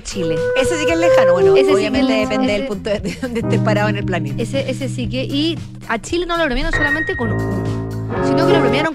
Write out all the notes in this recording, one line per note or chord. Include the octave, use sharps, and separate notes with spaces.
B4
C5
G4
C4
B2 G3 D#4
A#6
A1
C#3 F#3
G#4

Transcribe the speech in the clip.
Chile. Ese sí que es lejano. Bueno, Ese sí que obviamente es lej- depende ese- del punto de, de donde estés parado en el planeta. Ese, ese sí que. Y a Chile no lo premiaron solamente con uno, sino que lo premiaron